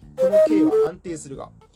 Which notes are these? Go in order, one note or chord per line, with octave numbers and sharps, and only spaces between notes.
C5
D#5
D#4
A4